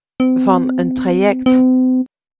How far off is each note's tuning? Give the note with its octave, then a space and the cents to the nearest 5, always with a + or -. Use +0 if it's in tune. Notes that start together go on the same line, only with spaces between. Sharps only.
C4 -35
C4 -40